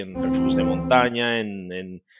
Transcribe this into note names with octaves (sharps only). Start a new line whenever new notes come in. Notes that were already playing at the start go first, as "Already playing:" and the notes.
D2 E3 C4